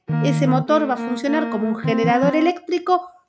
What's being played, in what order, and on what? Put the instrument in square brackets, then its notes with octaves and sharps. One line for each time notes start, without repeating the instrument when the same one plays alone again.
[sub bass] D#3 [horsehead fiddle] A#3
[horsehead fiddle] A3
A#3
A#3
[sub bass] D#3 [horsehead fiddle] C4
[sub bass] E3
F3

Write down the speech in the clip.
ese motor va a funcionar como un generador eléctrico